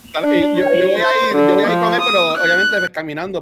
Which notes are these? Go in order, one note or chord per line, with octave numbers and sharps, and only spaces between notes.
D4
C#5
C5
D3
F3
D#6
F#6